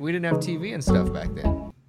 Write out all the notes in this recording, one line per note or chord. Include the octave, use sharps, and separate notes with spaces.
C#3 E3 G#3 D#4
F#2 F#3 B3 F#4 A4
F#2
G#2
E2 G#3 C#4 E4